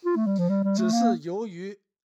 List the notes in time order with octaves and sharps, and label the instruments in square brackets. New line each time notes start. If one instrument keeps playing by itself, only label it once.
[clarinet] F4
A3
G3
F3
G3
G3
A3
A#3